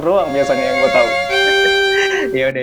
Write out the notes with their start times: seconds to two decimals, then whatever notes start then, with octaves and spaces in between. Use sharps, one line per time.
0.23 C#5 F5
1.30 G4 G5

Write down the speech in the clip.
doang biasanya yang gue tahu. ya udah